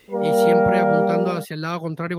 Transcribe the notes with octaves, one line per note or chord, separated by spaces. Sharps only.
G3 A#3 A#4